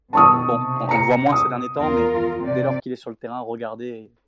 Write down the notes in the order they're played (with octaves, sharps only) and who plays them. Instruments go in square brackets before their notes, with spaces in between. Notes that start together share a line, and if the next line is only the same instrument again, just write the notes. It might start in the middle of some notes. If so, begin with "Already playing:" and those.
[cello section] B2 D#3 [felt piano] A5 C#6 D#6
[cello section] C3
[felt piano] A#5 C#7
D#6
[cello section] E2 F4 A#4
C3 D5